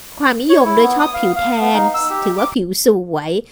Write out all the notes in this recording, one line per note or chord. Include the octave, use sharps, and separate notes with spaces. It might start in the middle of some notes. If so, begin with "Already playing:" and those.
C#5
E4
B3
D#6
F5
F5
B3
D#4
E6
G4
D6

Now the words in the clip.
ความนิยมโดยชอบผิวแทนถือว่าผิวสวย